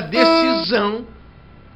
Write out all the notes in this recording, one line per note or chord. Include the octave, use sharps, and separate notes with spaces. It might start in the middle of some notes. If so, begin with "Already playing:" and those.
E4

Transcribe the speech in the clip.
decisão